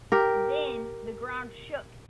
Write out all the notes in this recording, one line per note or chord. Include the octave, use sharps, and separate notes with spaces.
G4 A#4